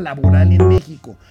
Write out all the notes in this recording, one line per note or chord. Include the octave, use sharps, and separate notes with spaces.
F#2
F#4